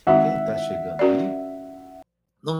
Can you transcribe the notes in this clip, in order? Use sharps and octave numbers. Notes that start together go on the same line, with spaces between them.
D#3 G#3 C4 D#4 F#4 E5 F#5
C#4 F#4 A#4 D5